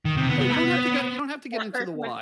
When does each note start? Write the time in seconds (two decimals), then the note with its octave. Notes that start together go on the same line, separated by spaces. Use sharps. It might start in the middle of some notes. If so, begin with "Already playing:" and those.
0.05 D#3
0.17 C3
0.29 B3
0.41 B3
0.52 B3